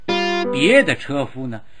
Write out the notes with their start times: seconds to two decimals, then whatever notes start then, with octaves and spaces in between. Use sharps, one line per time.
0.09 G3 F4
0.44 B3